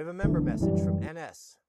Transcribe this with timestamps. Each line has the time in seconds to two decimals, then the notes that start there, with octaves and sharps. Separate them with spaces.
0.23 B1 D3 E3 A3
0.60 F#2 A2 E3 G3